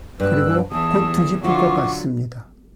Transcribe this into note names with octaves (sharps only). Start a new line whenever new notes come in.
G2 B2 B4 E6 F#6
E2 E3 D#4 G#4 A5 D#6
D3 F3 F#3 E4 F4 F#5 C#6 D6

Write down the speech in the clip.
그리고 곧 뒤집힐 것 같습니다.